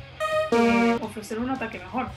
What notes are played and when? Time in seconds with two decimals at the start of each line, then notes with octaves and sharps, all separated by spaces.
0.20 D#5
0.52 A#3